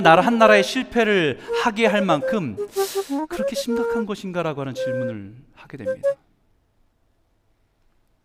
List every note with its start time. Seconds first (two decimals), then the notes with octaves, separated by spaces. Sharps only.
0.03 G4
0.12 F4
0.20 C4
0.30 A#4
0.39 C5
1.49 A#4
1.85 C5
1.97 C#5
2.09 C#5
2.21 C5
2.57 G#4
2.76 G4
2.94 G4
3.09 C#4
3.19 D#4
3.31 F4
3.38 C5
3.43 C#5
3.55 C#5
3.67 A#4
4.76 C5
5.85 C5
6.03 C#5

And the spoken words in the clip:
나라 한 나라의 실패를 하게 할 만큼 그렇게 심각한 것인가라고 하는 질문을 하게 됩니다.